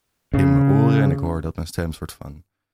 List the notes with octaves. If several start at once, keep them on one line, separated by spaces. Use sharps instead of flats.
C#3